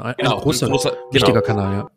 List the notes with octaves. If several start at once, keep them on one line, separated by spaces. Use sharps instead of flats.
F#4 D5 F5 B5
F#4 B4 G5 A#5 C6
G#4 B4 F#5 A5
D4 F#4 G5 C6
B5 D#6